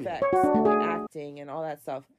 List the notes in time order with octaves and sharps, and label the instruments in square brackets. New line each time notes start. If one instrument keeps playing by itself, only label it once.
[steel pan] C#5
F#4
D4
A3
G#4